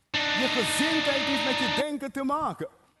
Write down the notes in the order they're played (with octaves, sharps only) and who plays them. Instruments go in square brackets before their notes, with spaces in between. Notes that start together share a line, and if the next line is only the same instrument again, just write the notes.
[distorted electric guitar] D4 D#4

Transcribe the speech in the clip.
Je gezindheid heeft met je denken te maken.